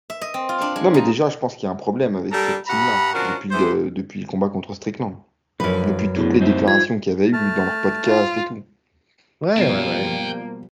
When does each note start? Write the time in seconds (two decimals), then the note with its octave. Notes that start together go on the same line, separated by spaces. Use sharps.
0.10 E5
0.21 D#5
0.34 C4
0.49 F4
0.61 D4
0.76 G#3
0.94 D#4
2.32 G3 A#3 D4 A4 A#5
2.67 G2 F#5 A#5 B5
3.13 F3 C#4 D4 F#4 A#4
3.51 G#2 E3 B3 C5
5.60 F#2 D3 F3 B4
6.17 E2 A2 D3
6.41 D1 D#4 C5 E5
6.68 F3 G#6
7.33 A3 A5 F6
8.07 F4
9.57 B2 F3 G3 A#3 G5 A5 C7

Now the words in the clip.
Non, mais déjà, je pense qu'il y a un problème avec cette team-là depuis le, depuis le combat contre Strickland. Depuis toutes les déclarations qu'il y avait eu dans leur podcast et tout. Ouais, ouais, ouais.